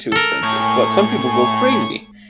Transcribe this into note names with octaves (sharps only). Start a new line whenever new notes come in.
A4 A#4
A2 G#5 C#6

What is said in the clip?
too expensive. But some people go crazy.